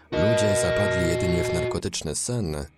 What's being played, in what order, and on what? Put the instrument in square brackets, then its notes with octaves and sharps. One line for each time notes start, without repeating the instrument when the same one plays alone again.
[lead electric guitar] F#4 D#5 [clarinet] A#4